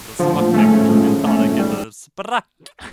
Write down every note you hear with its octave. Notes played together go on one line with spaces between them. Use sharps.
D3 F3
A2
A#2
G#2 A3 C#4
A2
G#2 F3
A2
A#2 A3 C#4
G#2
G3